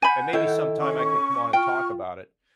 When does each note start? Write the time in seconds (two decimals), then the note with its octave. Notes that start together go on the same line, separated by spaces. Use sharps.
0.02 F#5 G#5 B5 G6
0.33 D#3 E4 A4 G5
0.79 C#4 C#6
1.53 F4 G5 C#6 F6